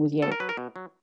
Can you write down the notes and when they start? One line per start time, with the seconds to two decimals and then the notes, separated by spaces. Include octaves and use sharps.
0.22 B2 A4
0.32 A#4
0.40 F#3 B4
0.49 A#4
0.57 B2
0.76 F#3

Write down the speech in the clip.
muziejų.